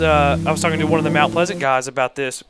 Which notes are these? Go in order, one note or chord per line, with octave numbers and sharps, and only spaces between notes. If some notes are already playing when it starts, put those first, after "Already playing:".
Already playing: E2
E3
G2
E3
E4
A2 D4
F3
F3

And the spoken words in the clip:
Uh, I was talking to one of the Mount Pleasant guys about this.